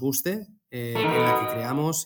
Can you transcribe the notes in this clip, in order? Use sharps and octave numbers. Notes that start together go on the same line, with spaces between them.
A3
D#3
B2